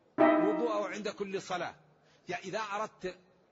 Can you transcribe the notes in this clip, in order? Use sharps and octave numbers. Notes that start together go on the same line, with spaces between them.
D#4 E4 G4 D#5 E5